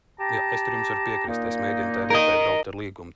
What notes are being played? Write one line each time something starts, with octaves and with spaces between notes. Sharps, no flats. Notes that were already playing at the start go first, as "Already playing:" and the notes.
G4 A5 A#5
A#2 A#3 D#4
A#4 D#5